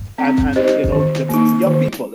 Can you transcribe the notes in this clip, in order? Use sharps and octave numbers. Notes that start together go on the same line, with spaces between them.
C4
D#4 G4 C5 D#5
D#3
A#3 D#4
D#3